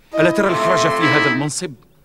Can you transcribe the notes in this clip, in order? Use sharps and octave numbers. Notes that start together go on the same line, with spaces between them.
E4 D#5
C3 F3 A3 E5 C6
D#4 E4